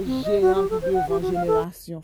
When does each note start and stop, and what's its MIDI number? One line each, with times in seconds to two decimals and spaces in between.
0.06 0.24 60
0.24 0.40 75
0.41 0.53 66
0.55 0.67 67
0.70 0.78 69
0.82 0.89 72
0.94 1.07 78
1.09 1.17 67
1.22 1.30 66
1.34 1.42 77
1.47 1.59 69